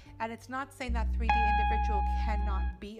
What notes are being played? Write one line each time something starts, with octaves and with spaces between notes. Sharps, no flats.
B1
G#5